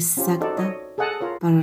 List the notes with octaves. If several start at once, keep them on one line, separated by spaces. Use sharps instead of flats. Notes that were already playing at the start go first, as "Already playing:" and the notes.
C4 C#4 F4 G4
D#4 F#4 A4 C5 D5
C#5 D#5
G#4 A4 D#5 F#5 G#5 A5
F4 A#4 C#5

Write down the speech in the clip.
exacta para